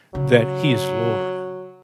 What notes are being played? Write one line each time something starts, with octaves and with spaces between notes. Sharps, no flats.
C#3 F#3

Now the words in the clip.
that he is Lord.